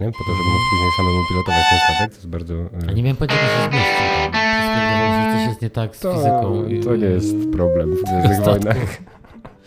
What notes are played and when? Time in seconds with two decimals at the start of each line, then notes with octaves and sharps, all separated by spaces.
0.19 C6
1.48 F#5 A5
3.30 D#3 G#3
3.73 G3 B3
4.34 A3
6.22 F5
6.46 F4
6.69 F4
7.18 D#4
7.61 C5
7.83 F#4
8.06 F#5
8.40 D#5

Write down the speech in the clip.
nie? po to, żeby mhm. móc później samemu pilotować ten statek, to jest bardzo... E, A nie miałem pojęcia, jak on się zmieścił tam. Przez chwilę wydawało mi się, że coś jest nie tak z to, fizyką. To nie jest problem w Gwiezdnych Wojnach.